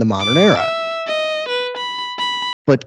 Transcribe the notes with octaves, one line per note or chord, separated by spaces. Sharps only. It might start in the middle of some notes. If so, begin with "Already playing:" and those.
D6
E5
D#5
B4
B5
B5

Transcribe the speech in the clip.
the modern era. But